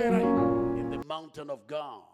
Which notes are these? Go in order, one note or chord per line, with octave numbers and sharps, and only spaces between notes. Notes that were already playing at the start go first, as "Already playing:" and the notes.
Already playing: A#3
F#3
C#4
A#2